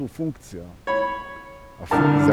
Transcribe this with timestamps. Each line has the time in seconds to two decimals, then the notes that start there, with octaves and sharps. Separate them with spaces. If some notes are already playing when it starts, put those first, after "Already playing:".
0.87 C#5 B5
1.91 C2 D3 A#4 A5